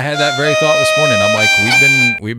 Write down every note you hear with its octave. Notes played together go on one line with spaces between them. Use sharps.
F5
D#5
G5
G5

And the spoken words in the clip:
had that very thought this morning. I'm like, we've been we've